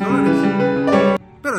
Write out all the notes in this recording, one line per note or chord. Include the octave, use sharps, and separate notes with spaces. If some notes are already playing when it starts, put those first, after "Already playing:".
Already playing: G3
C#3
E3 B4
G3
C#3 B4
C#3
D5
G3 C#5